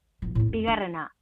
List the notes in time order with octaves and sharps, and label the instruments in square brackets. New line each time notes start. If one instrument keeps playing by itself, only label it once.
[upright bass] A1 F3
D#2 A2
F2
D4